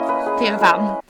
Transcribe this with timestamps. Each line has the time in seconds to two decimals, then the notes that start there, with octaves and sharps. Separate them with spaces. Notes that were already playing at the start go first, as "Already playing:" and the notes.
Already playing: A#3 C#4 E4 D#5
0.09 B4
0.26 G#4
0.44 A#4
0.60 G#3 C#4 E4 B4
0.77 D#5